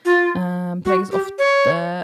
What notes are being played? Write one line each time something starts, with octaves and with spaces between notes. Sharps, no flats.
F4
F#4
G4
C#5